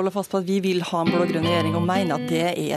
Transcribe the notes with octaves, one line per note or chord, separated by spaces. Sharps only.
G3 B3 C4 E4 G4
G#2 B4 D5 C6
B3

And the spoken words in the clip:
holde fast på at vi vil ha en blå-grønn regjering og mener at det er